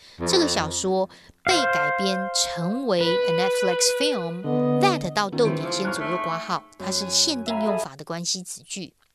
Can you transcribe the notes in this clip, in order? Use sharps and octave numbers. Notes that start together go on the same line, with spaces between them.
F2
C5 F5
B4
D3 B3 D#5
D#3 C#4 F4
E3 G#3 C4 E4 D7
F3 D6
D#4 G#4 C#5 C#6 F6 F#6
A3
F#2
G#5
E5 F5 G#5 A#5 B5
G#4 A4 D#5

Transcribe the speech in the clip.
这个小说 被改编成为 a Netflix film。That 到逗点先左右挂号，它是限定用法的关系子句。